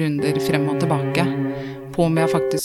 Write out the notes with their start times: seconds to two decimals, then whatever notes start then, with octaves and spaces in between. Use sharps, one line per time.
0.19 C#3 G4
2.17 G4 C5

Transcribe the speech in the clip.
runder frem og tilbake på om jeg faktisk